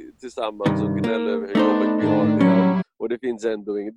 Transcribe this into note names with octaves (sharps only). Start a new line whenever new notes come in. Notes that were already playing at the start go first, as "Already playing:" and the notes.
G2 C3 D#3
A#3
A3 B3 D4 D#4 C5
A2 D#3 D4
F#3 G3 C#4 E4